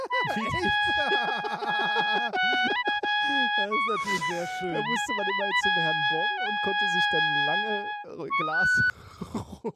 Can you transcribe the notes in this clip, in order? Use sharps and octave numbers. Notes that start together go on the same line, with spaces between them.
B5
G#5
C#6
B5
G#5
G#5
F#5
G#5
B5
G#5
G#5
C#6
D#6
C#6
B5
B5
G#5
F#5
G#5
B5
G#5
B5
G#5
B5
G#5
B5
G#5
F#5
G#5
C#6
D#6
F#6